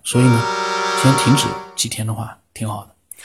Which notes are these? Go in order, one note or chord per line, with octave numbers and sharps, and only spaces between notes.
F#3 G3 A#4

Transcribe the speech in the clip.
所以呢，先停止几天的话挺好的。